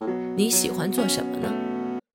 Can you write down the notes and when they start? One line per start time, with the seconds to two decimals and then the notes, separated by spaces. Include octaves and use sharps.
0.01 A2
0.07 B2 F#3
0.53 F#3
0.98 C#4
1.43 A3